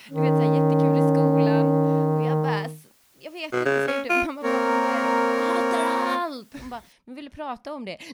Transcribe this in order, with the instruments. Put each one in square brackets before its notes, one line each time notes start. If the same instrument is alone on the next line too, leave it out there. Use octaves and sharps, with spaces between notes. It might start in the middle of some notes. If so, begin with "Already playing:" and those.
[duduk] D#3 [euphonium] C#4
[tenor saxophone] B2
C#3
C#4
F4
[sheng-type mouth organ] A#3 C4 A#4 C#5